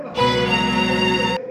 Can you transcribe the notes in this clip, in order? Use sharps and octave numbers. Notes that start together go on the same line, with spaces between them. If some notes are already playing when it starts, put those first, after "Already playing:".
C#2 B2 F#3 B4
A#5